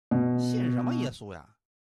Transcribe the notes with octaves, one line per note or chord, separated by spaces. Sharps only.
B2